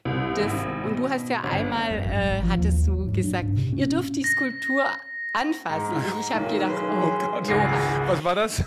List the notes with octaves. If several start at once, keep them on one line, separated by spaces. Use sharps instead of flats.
C2
G#1
B2
G1
F#2
G#1
G#1
F3
D#2
F#3
G#2
D4
G#2
C3
C#4
C#4
A#6
G#2 A#5
B1 D#3
C#4 G#4 B4 C6
G#1 C#2 G#4 F#5 A#6 C7